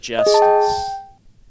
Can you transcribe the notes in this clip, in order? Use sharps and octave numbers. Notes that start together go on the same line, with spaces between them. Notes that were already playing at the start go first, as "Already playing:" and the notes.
D#5
G#4
A5
G5